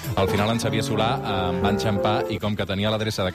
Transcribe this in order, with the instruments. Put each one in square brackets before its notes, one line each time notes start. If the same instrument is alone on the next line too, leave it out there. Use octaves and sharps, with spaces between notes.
[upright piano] A#4
D#2 A4
C#3
C2
C3
C2 A#4
A#2 C5
A4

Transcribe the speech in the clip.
Al final, en Xavier Solà eh, em va enxampar i com que tenia l'adreça de